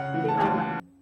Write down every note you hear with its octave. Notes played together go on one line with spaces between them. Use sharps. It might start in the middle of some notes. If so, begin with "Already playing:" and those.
Already playing: C#3 F#5
E3
A5
D#2